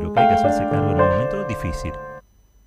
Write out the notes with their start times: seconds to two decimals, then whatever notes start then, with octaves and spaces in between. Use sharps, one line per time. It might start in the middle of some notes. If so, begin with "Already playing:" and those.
Already playing: G#3
0.17 A3 F5 G5
0.44 D4
0.71 D3
0.98 C5 D5